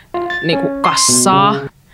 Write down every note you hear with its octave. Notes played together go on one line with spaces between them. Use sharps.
F4
A6
C#4
C6
B2
C#3